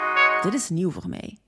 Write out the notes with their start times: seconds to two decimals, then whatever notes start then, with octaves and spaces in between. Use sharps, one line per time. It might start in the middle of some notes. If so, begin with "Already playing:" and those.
Already playing: G#3 D#4 F#4
0.16 C#5